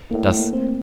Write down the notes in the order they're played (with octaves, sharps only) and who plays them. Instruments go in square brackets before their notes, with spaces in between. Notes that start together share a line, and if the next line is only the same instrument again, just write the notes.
[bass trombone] A2 [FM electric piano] A#3
[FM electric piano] A3
A#3
C4